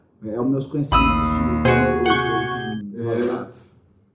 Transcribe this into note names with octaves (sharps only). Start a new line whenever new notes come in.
A1 D#2 B5 D#6 E6
B2 F#4 G#4 C5
C3 F#5 C#6 G6 G#6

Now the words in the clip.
É, os meus conhecimentos de canidiologia aí estão vazados.